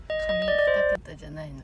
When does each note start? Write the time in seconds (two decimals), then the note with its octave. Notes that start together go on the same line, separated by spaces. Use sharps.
0.10 D#5
0.29 D#5
0.42 D#5
0.48 D5
0.59 D5
0.67 C5